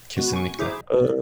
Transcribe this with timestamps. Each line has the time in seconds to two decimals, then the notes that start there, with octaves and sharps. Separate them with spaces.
0.17 G#3 B3 F#4
0.33 G#5 C#6
0.59 E4 G#4 C5 E5 A#5 D6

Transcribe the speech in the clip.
Kesinlikle. Ee,